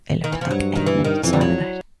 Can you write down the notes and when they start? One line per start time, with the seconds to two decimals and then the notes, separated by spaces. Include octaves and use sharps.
0.24 D#3
0.32 E3
0.41 F3
0.50 G2 F#3
0.76 D#3
0.86 E3
1.04 D#3
1.23 F2 E3
1.33 G3
1.41 F#3